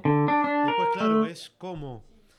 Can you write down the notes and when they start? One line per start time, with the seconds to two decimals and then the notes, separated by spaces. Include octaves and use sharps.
0.05 D3
0.28 D4
0.44 D4
0.68 A#4
1.00 A3